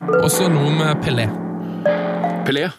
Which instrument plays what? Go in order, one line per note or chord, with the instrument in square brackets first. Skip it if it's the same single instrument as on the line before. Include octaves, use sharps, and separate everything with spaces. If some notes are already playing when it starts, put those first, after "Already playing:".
Already playing: [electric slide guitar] D3 F3 B3 F4
[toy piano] A4
B4
[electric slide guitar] A2 F3 G#3 D4 F#4
[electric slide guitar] F3 A3 D4 G#4 [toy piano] D5
[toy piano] F5